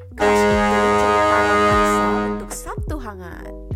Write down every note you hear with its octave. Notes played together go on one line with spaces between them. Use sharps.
G#2 G#3